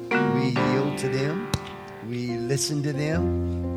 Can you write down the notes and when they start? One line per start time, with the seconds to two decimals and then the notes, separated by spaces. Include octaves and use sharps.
0.11 D3 G#3 A#3 B3 F#4
0.56 D2 G3 D4 C5 B5